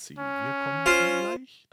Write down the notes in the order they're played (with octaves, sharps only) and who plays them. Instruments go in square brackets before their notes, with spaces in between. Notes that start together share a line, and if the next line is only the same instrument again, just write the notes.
[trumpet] C#4
[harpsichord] F4 C5